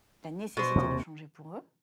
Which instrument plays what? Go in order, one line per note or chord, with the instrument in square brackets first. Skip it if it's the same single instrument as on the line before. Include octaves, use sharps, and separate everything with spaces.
[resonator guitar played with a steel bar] B2 C5
[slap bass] D#2 C3 A#3